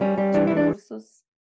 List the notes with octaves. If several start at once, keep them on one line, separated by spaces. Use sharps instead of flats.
G3 C#4
G3
E3 D4
E3 E4
D4